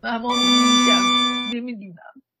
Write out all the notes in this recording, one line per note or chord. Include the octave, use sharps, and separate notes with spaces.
B3 D6